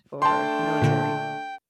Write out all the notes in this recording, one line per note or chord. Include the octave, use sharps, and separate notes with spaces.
A3 D4 G5 A5 C6
A#2 D3